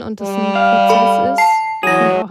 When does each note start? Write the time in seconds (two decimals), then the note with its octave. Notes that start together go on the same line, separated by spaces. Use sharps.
0.21 G3
0.55 F5
0.89 A4 B5
1.38 A5 C7
1.83 E3 F#3 G#4 A#6 D#7